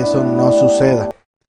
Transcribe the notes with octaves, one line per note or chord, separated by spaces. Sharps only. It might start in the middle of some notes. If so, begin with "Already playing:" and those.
Already playing: A2 B3 D4
A3
G3
B3
G3 B3
B3
A2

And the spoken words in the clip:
eso no suceda.